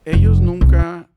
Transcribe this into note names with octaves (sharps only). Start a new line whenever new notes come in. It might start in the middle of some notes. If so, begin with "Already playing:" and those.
F1
C2